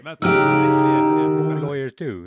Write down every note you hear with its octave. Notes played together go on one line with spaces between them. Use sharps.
C#3 D#4 F#4 G4 E6 F6 D7
D#3